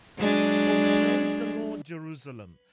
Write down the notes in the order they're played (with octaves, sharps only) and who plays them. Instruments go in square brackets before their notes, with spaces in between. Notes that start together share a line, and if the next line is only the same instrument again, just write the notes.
[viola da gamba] F#3 G#3 D4